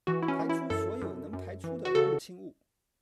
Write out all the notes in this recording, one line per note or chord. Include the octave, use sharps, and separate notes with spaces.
E3 F#4
E4
C#4
E3
E4
F#2 A4
F#2
F#2
E3
F#4
C#3 A4